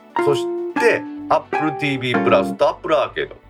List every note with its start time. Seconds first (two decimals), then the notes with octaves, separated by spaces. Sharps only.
0.16 F4 A#5
0.76 D4 G#5 A5
1.53 G4 G5 G#5
2.14 B1 G3 C#4 F4 A4 A#4